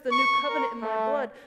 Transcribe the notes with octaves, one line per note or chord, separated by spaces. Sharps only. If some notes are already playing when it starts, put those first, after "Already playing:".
C#6
A#4
A3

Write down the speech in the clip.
the new covenant in my blood.